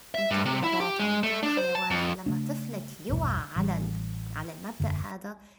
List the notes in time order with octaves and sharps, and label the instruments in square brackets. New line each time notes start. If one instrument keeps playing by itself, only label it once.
[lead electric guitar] E5
G2
C3
E4
G4
G#3
A3
D4
C5
A5
F2
[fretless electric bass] C#3 A3 D4
A#1 E2 G2 B2
A1 E3 G3
E1 F#2 D3